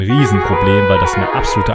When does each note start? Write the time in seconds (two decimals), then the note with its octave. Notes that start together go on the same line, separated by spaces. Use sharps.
0.09 F#4
0.18 G#4
0.26 F#4
0.35 G#4
0.44 A#4
0.53 B4
0.96 A#4
1.05 F#4
1.14 F4
1.21 D#4
1.31 G#4
1.39 A#4
1.47 B4
1.57 A#4